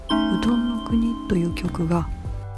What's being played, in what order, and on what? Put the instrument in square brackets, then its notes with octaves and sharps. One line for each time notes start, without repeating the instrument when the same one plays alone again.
[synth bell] A3 C#4 D#4 C6 G7